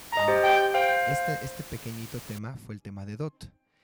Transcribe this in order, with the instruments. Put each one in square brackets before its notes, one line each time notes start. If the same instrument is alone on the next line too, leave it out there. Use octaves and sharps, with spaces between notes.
[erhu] A#5
[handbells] D#5
G4 C5
[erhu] G5
[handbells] C5 F5 [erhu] G5